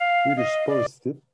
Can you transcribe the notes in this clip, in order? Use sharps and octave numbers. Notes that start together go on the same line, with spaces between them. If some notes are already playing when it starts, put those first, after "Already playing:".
Already playing: F5
D#5
D5